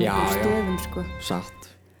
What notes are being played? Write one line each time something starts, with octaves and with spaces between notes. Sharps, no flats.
D1 F#3 G3 A3 G4
C5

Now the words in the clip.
mjög já. stöðum sko. satt